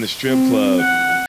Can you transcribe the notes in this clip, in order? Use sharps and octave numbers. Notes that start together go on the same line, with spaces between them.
C4
F#5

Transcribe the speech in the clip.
the strip club